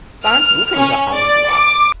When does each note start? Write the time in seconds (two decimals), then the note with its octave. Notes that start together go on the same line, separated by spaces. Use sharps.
0.23 F6
0.75 C#4
1.11 D5
1.47 D6